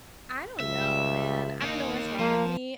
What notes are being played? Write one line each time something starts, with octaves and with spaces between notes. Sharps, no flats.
C#2 E5
A#3 D#4
F3 A#3